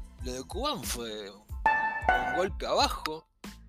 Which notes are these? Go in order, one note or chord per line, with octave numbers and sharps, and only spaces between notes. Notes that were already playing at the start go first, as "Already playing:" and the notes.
A5
F#5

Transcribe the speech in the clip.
lo de Cubán fue un, golpe abajo,